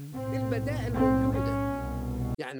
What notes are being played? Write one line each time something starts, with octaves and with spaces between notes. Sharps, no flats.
B1 A2 C4
C4
C#4
C2 B2